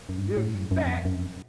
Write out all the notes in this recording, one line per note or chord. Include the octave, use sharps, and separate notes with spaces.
F#2
G2
G#2
A2
G2
F#2
F#2
F2
F#2
F2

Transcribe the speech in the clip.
is stacked